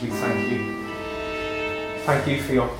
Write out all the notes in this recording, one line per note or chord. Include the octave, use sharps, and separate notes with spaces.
G#3 B3 E4 G4
D#4 A4 E5 B5